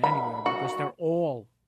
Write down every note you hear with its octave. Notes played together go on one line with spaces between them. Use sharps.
B5
F#4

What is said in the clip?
anywhere because they're all